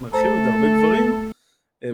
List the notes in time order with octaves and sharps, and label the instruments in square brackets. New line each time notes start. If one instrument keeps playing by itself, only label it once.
[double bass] A3 [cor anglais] A4 [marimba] C5 A#5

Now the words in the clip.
נרחיב את זה, הרבה גברים mm-hmm.